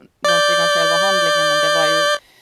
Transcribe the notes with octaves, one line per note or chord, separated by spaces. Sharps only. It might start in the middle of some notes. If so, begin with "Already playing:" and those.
D5 G6